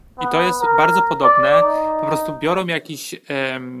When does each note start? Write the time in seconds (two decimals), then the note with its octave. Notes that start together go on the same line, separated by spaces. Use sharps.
0.19 B3
0.61 A#4
1.24 D5
1.62 D#4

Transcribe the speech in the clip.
I to jest bardzo podobne. Po prostu biorą jakiś e,